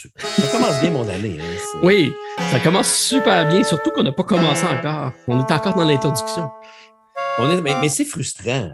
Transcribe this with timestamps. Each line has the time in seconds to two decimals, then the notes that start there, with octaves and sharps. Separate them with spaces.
0.24 G#3 A3 F#4 G#4 E5 D#6
1.40 G#4
2.38 C#3 F3 B3
3.10 A4 D5
4.35 E2 E3 C5
5.30 A3
7.16 C#5 F5
7.68 C4 F5 D6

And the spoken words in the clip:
ça commence bien mon année. Hein, oui, ça commence super bien, surtout qu'on n'a pas commencé encore. On est encore dans l'introduction. mais, c'est frustrant.